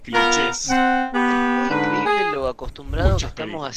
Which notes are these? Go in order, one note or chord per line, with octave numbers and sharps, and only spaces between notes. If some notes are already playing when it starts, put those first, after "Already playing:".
B3 F4 A#4
C4 F#5
B3 G4
G#2 D3 B4
G#4